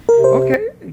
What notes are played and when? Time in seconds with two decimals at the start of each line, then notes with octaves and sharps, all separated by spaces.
0.09 A#4
0.16 C3
0.24 C5